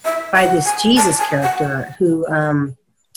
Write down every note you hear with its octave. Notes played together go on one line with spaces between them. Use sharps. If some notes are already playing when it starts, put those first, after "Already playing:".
E5
F#5
G#5
A5
G#5
F#5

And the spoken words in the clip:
by this Jesus character who um,